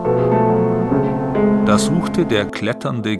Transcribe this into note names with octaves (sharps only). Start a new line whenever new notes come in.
B2 A4
G#4
A3 A4
F#3
C#3
G#3